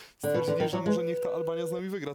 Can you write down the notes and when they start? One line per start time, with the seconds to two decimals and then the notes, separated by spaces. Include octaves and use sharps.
0.23 D3
0.34 B2 B4
0.48 D3
0.60 D#3
0.73 F#3
0.86 G#3 B4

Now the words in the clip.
stwierdzili, że może niech ta Albania z nami wygra.